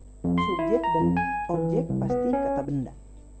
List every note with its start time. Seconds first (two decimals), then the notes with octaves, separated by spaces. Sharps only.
0.24 F2
0.38 C6
0.59 E4
0.84 A#5
1.01 F2
1.17 G#5
1.54 E3
1.89 C2
2.10 B3
2.33 C#4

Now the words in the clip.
subjek dan objek pasti kata benda.